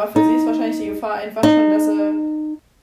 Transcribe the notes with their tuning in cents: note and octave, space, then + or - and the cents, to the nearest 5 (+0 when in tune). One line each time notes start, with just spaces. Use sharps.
D#4 +10
D#4 -25